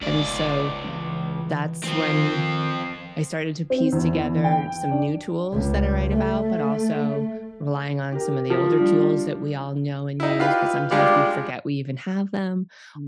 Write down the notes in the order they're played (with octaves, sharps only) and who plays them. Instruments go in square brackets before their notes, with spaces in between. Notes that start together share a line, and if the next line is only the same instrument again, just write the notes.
[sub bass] F1 [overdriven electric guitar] C#2 D5
[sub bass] E3
[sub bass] D#3 [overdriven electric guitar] F3 C4
[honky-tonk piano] C4
E2
G5
D4
[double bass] C#2
A3
[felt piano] G4 A#4
[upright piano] F3
[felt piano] G3 D4 F4
[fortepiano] D#4 E4
F4 G4 B4
G3 G#3 D4 F4 G4 D5